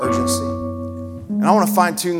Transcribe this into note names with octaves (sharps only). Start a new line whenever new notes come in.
F#2 B3 E4 C#5 C#6 D6
G#3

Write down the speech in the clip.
urgency. And I want to fine tune